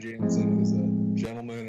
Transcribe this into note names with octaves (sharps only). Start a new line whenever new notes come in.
A2 F3 G#3 C4